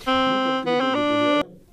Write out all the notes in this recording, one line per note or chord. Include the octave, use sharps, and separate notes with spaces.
C4
B3
C4
D4